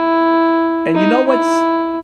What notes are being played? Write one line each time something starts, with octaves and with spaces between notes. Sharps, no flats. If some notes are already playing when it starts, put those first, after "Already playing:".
Already playing: E4
D#4
E4